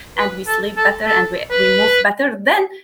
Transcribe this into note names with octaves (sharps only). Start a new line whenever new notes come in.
B4
A4
A4
A4
B4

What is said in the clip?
and we sleep better and we, we move better then